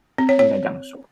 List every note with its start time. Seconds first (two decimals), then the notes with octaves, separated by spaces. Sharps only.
0.18 C4
0.29 C#5
0.39 C#5